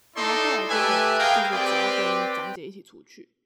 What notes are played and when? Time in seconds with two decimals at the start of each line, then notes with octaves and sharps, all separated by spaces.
0.16 D#4 E4 A4 D5 C6
0.70 A3 G4 B4 E5 G#5
1.19 G#4 A#4 F5 G5
1.52 C4 G4 B4 D5 G5